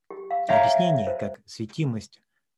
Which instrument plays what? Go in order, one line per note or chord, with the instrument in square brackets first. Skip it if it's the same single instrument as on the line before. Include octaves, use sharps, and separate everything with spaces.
[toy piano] G4
F5
[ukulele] G4 C#5 F5 A#5 [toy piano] E5
[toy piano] E5
E5
C5